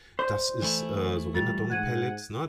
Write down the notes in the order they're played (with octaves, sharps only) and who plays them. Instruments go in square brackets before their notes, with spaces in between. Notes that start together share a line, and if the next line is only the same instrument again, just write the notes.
[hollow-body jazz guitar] C5 [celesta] D5
[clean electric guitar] E3 A3 E4
[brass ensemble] G3 [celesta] F4 A6 F7
[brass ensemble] G#2 F#5 [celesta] F#6 G#6 D#7